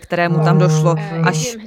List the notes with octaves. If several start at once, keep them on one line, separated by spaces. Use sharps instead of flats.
D#3
E3
D#3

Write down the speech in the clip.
kterému tam došlo, až